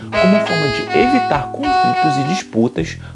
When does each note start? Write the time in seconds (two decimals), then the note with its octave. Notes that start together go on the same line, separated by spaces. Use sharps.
0.12 G#3 E5
0.46 G#4
0.89 F#4
1.63 F#4
1.95 F#4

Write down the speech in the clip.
como forma de evitar conflitos e disputas